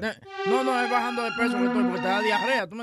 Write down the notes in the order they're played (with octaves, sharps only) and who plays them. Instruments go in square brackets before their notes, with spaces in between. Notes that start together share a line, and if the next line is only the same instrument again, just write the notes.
[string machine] G4
G#5
F6
B3
A#5